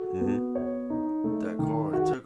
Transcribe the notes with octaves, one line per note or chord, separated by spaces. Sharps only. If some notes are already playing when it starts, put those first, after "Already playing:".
Already playing: F#4 A4
B3
C#5
D#4
A3
D#3
F#4